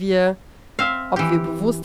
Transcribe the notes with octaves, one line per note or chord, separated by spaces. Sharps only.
C4 E5 F5
E3 G4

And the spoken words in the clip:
wir ob wir bewusst